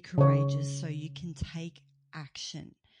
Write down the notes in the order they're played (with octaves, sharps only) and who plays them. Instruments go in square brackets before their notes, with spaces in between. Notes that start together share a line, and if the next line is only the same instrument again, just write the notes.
[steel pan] C#3 C#5